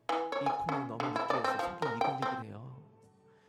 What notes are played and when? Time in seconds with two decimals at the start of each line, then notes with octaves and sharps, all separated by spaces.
0.09 E3
0.32 C#5
0.46 G#5
0.69 C#4
1.00 D3
1.16 E4
1.30 D5
1.44 C4
1.59 F3
1.82 A#4
2.01 G5
2.22 C4